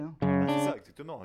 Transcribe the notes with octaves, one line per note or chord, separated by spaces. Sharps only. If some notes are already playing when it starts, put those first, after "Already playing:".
F#2 C#3
D4